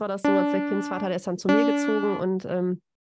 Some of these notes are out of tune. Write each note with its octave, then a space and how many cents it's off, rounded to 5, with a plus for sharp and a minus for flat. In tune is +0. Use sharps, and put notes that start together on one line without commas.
D4 -20
D4 -35